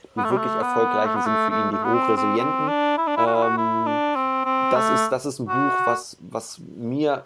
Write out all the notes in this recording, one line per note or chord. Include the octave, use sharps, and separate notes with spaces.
B3
A3
G3
A3
B3
A3
B3
A3
A3
A3
B3
C4
C4
C4
D4
E4
D4
E4
F#4
E4
F#4
E4
D4
C4
C4
A3
F#4